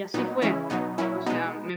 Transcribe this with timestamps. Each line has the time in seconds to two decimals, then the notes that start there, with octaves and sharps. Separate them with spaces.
0.14 A#2 F#3 B3 D#4
0.42 C#3 E3 G#3 C#4 E4
0.70 B2 F#3 B3 D#4
0.98 A#2 F#3 C#4 E4
1.26 B2 G#3 B3 D#4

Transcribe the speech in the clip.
así fue. O sea, me